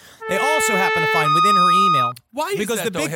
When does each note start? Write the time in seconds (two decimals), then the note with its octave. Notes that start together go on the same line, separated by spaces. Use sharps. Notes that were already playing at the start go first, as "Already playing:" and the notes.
0.23 A4
1.24 D#6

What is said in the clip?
They also happen to find within her email Why is because that, the though, big